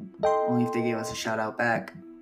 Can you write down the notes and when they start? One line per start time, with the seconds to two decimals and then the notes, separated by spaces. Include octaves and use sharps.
0.23 A4 D#5 G5 C6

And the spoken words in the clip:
Only if they gave us a shout out back.